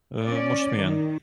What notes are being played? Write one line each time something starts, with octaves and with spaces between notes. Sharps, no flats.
C#4 D5
D#3